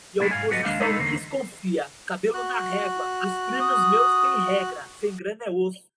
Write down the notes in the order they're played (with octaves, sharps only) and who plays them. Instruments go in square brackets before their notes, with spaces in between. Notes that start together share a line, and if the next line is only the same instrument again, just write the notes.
[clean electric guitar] F#3 G#3 A3 D4 E4
G#2 F5 G#5
F#4 G4 A4 B4 D#5
D#2 G#3 D4 F5
G#3 A3 D4 D#4 A4 B4
E2 D3 A#3
[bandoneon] F#4 F#6
[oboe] D#6